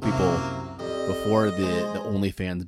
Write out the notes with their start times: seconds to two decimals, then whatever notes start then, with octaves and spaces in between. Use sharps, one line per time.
0.02 C2 F#2 C3 F#3 A#3
0.79 F2 G4 D5 D#5
1.63 G#3 C5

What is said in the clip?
people before the the OnlyFans